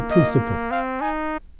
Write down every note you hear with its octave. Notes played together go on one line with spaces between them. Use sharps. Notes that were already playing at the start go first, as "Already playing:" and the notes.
Already playing: A#3
D#5
C4 F5
D#4 G#5